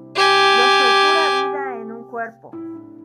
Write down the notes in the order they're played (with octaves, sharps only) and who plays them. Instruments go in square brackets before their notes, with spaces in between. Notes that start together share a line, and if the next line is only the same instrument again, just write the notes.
[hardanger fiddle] G4 G#5